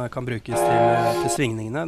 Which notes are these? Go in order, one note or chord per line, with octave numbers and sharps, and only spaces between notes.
E2 F4 G#5